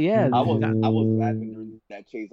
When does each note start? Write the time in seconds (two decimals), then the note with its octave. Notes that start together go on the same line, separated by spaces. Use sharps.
0.15 B2
0.45 A2